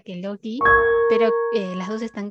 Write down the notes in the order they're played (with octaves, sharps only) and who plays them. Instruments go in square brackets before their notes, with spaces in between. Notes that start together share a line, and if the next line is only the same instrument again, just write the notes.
[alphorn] A#4 [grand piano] C#6 G#6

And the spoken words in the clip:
que Loki, pero eh, las dos están